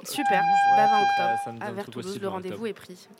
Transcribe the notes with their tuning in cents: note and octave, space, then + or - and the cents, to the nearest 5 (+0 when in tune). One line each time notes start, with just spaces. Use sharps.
G5 +35